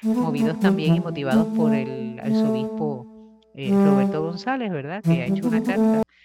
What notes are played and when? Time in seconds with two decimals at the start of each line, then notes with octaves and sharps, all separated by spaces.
0.03 A3
0.15 B3
0.38 A3
0.61 G3
0.85 E3
1.31 A3
1.55 A3
2.24 A3
3.65 G3
5.04 E3
5.27 G3
5.43 B3
5.51 A3
5.66 B3
5.74 A3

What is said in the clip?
movidos también y motivados por el arzobispo eh, Roberto González, ¿verdad? Que ha hecho una carta